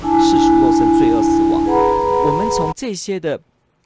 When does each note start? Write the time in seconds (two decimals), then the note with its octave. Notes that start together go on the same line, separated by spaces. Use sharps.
0.02 D4 E4 G#5 A5
1.66 G#4 B4 F#5 A#5 B5